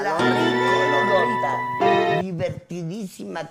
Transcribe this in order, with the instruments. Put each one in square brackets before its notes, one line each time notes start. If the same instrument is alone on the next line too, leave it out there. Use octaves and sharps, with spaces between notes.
[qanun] B2 [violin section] A4 A6 [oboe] A#4
[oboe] B5
[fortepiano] G3 F4 F5 [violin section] A4 D#5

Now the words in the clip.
la lo rico, lo rico. divertidísima